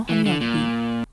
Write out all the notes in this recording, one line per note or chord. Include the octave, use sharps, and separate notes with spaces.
E3
D3
A#2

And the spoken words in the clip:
한의학으로. 유-